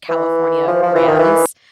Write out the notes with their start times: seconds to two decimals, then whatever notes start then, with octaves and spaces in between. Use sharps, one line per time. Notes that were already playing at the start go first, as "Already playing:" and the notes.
0.09 E3
0.67 F3
0.83 F3
0.95 E3
1.08 D#3
1.19 E3